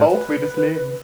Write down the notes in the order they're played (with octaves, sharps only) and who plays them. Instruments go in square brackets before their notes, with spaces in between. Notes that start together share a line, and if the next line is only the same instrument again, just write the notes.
[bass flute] B4